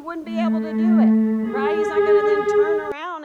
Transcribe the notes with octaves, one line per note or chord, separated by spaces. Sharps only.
A3
G#4